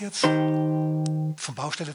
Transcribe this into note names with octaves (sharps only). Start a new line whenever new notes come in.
D#3 D#4 G4 C5